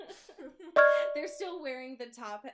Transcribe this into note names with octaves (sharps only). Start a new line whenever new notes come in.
D5 D#5 C#6 F6 G#6